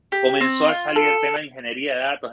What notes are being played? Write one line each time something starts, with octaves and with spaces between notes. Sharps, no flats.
G4
C4
F4
A4